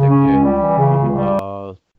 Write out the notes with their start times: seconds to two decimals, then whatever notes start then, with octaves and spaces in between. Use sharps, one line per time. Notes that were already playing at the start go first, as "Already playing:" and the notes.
Already playing: C#3
0.09 C#4
0.26 C#2
0.44 G3
0.61 E3
0.78 C#3
0.95 C#2
1.13 G3